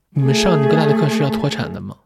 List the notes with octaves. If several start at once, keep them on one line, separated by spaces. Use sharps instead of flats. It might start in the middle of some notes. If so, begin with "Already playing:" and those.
A3 G#4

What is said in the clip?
你们上那哥大的课是要脱产的吗？